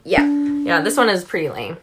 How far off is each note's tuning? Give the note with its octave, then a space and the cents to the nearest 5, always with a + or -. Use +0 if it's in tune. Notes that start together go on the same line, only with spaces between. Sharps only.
D4 -30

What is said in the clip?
Yeah, Yeah, this one is pretty lame.